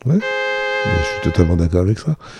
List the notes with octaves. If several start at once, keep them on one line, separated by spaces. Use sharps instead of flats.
G#4 C5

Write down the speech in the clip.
Ouais. Mais je suis totalement d'accord avec ça.